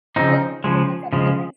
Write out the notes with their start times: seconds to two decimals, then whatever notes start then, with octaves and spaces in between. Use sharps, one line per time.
0.16 C#3 F3 C4 D#4
0.64 C#3 F3 G#3
1.13 C#3 F3 G#3